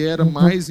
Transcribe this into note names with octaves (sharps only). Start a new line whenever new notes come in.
E3
F3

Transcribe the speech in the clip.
era mais